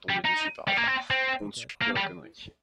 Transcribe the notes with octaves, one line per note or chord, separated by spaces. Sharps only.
G3
D#4
G3
A#3
C4
C4
A#3
G3